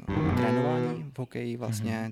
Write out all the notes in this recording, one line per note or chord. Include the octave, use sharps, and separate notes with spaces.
G2
D#3
F#2
B2